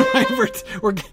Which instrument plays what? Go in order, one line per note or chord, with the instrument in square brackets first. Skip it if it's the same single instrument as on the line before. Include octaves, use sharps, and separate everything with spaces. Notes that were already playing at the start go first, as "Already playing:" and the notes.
Already playing: [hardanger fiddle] C5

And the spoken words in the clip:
right, we're, we're,